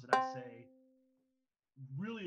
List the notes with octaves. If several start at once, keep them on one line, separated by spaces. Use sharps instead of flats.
C4